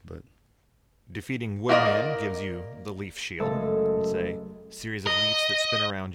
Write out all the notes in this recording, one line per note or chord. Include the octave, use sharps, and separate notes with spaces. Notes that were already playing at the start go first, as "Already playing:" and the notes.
A#3 A#4 D5 D#5
F#1 G#3 A3 A4
D#5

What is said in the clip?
But Defeating Woodman gives you the leaf shield. It's a series of leaves that spin around